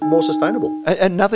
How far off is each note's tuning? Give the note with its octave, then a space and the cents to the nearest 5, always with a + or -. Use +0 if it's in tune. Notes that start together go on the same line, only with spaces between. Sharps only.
D#4 -15 G#5 -35